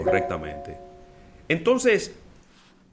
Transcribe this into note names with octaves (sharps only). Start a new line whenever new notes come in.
F#4 C#5 F5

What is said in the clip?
Correctamente. Entonces,